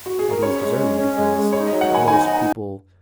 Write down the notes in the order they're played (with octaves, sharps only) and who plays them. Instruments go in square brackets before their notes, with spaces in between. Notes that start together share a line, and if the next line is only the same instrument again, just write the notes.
[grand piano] F#4
G#4
A#4
[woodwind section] C#4 [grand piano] C#5
[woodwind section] G#3
C#4
C#4
G#3
G#3
[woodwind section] D#4 [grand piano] C#5
[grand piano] D#5
[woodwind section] F#3
[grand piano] F#5
[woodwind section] D#3 [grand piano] G#5
[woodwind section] D#4 [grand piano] G#5
[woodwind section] D#4